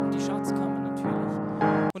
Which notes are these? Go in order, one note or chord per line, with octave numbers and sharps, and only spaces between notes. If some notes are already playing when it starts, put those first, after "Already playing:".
Already playing: F#2 C#3 G#3 C#4
F#2 C#3 G#3 C#4
A#1 G#2 D#3 G#3
A#1 G#2 D#3 G#3 G#5